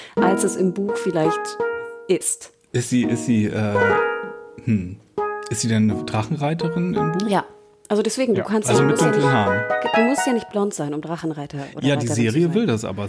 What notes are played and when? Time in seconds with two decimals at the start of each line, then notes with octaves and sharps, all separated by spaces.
0.17 G#3 B3 E4 A#4
0.89 A#4
1.25 G#4
1.60 A#4
3.03 A#3 D#4 F#4
3.75 B4
3.81 A#4
3.90 G#4
3.97 A#4
5.18 G#4
5.89 A#3 D#4 F#4
6.61 A#4
6.96 G#4
8.71 G#4
8.74 A#3 C#4 F#4 A#4
8.99 G#4 B4
9.23 G#4 B4
9.47 B4 D#5
9.70 D#5 F#5
9.86 A#5
9.94 E5 G#5
10.18 F#5 A#5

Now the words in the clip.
als es im Buch vielleicht ist. Ist sie, ist sie, äh, hm, ist sie denn eine Drachenreiterin im Buch? Ja. Also deswegen, ja. du kannst also ja, mit dunklen ja nicht, Haaren. Du musst ja nicht blond sein, um Drachenreiter oder Ja, die Serie will das aber